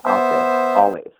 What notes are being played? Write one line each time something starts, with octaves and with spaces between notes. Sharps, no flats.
B3 C5 E5